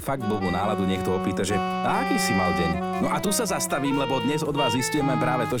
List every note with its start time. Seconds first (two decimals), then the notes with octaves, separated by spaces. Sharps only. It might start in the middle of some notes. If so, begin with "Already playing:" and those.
0.18 G3 F#4
0.40 G4
0.62 F#3 F#4
1.49 F#3 F#4
1.87 F#4
1.93 G4
2.74 F4
2.81 F#4
2.93 F4
3.02 E4
3.25 F#3 D#4
3.47 E4
3.68 E3 F4
3.85 B4
3.90 A#4
4.55 A#4
4.78 A4
4.99 D#3 G#4